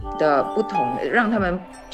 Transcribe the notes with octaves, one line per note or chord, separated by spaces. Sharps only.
D4 G4
G#5